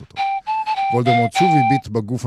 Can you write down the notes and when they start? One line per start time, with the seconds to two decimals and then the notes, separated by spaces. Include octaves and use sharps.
0.17 G5
0.46 A5
0.66 A5
0.76 G5
1.05 F5
1.35 G5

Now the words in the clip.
אותו. וולדרמורט שוב הביט בגוף